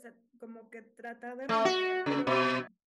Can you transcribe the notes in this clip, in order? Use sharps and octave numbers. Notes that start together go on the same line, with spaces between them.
A3
F#4
C#3
B2